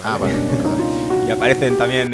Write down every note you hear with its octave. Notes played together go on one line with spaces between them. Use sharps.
C#2 B2 G3 A#3 C#4
D4
C#4
D#4
F4
F#4
F#4
G4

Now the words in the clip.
Ah, vale, perdón. y aparecen también